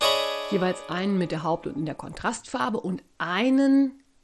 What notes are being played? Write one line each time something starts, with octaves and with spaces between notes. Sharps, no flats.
D4 G#4 C#5 D#5 E5 B5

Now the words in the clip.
Jeweils einen mit der Haupt- und in der Kontrastfarbe und einen,